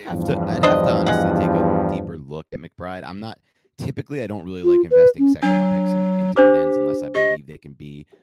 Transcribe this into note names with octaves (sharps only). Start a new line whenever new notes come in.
E2 G2 F3
D4 C5 D#5
G#3 F#5
F4
B4
C#4
F#3 D4
D4 G4 C5 D6
G4 D#5